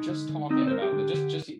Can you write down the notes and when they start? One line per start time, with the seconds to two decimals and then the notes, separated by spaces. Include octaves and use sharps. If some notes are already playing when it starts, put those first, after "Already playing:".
Already playing: G#3 D#4
0.09 D3
0.29 D3
0.50 C4 D#4
0.61 D5
0.67 C5
0.71 G#3 A#4
0.82 G4
0.92 D3
1.14 D3